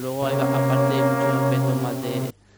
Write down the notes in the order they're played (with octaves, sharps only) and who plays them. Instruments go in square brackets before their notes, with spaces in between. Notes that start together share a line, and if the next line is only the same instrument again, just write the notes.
[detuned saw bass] C3 [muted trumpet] A#3 [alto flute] C#4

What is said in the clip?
Luego hay aparte muchos aspectos más de,